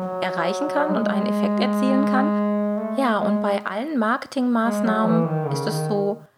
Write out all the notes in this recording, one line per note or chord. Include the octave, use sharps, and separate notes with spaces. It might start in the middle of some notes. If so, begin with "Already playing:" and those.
Already playing: F#3
G#3
A3
G#3
G#3
F#3
E3
D#3
C#3
D#3